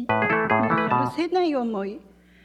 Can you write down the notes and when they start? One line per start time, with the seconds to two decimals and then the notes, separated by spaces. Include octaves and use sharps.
0.09 A2 B4
0.22 G#4
0.30 E3 A3 E4 A4
0.50 A2 G#4
0.63 A4
0.70 E3 A3 E4
0.78 B4
0.91 B2 A5